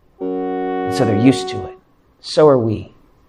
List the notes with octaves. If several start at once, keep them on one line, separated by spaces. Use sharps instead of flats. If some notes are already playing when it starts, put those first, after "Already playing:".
F#2 F#4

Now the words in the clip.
And so they're used to it. So are we.